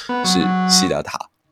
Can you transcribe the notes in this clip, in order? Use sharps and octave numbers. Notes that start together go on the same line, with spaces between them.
B3
F#3
F#3